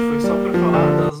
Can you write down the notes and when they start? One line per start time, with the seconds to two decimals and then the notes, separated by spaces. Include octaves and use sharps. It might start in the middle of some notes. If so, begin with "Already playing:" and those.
Already playing: A#3
0.24 G3
0.54 F3
0.74 D3